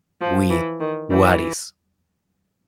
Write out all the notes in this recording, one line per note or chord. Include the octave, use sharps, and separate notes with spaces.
F3
E3
D#3
E3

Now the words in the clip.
with what is.